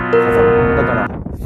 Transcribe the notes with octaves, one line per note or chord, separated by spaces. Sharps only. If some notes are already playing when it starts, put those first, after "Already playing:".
Already playing: B2 F#3 B3 F4
A#4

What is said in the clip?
型は。だから、